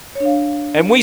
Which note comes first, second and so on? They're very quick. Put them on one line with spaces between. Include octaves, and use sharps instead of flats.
C#5 D4 F5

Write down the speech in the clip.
And we